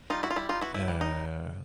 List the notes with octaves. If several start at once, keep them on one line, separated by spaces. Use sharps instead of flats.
G3 D#4 F4
E4 F#4
F4
G3 E4
D#4 F4
B3 E4 F#4
E4
G3
D#4